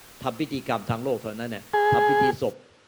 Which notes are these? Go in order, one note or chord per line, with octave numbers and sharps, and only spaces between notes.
G#4